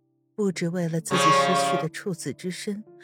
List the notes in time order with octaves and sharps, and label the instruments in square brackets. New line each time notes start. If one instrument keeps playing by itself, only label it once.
[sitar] C#3 F3 G3 [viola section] C#5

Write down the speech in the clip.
不只为了自己失去的处子之身，